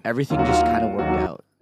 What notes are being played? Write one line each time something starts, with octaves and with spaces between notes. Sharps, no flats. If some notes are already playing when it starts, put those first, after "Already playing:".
D#2 D#3 F#3 F4
F#4
F4
D#2 D#3 F#3 F#4